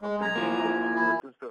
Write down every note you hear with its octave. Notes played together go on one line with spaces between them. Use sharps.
G#3
B1 G#5 A#5
E3 F3 A#3
E4 G#5